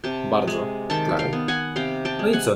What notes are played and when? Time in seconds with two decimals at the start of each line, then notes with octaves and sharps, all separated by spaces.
0.04 C3 G5 A5
0.48 G#3
0.90 D#3 G5 A5
1.19 F5 G5
1.33 B3
1.48 F#5 G#5
1.76 C3 F5 G5
2.05 G5 A5
2.19 G#3
2.33 F#5 G#5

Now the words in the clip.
bardzo tutaj. No i co?